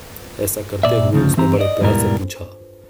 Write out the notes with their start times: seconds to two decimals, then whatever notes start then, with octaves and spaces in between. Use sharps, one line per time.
0.83 A#2 D5 E5
1.13 D2 C#3 F3
1.37 E3 C4 G4 A#5
1.59 D5 D#5
1.81 E2 G#2 B2 E3 G3 A#4